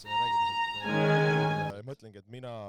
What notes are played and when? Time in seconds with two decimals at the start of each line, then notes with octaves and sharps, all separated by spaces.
0.08 A#5
0.84 D#3 G#3 C#4 G#5